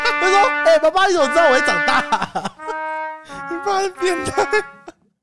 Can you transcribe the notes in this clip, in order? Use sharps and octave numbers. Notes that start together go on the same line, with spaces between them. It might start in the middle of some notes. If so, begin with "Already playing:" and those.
Already playing: D4
D4
D#4
C#4
C4
C#4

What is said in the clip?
他说：“哎、爸爸，你怎么知道我会长大？”你爸是变态？